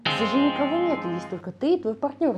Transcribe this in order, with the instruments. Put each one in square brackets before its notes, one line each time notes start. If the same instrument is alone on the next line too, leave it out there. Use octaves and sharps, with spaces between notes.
[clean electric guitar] F3 G#3 C4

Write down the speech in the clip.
Здесь же никого нету, есть только ты и твой партнер.